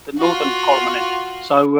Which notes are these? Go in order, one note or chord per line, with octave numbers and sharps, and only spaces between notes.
F4 F#4